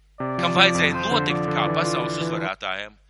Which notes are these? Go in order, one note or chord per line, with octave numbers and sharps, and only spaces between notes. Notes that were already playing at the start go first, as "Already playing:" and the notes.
C3 D5
F3
F3
F2
F3 C5
D3
F3 D5
D3
E3
F4
F4
E3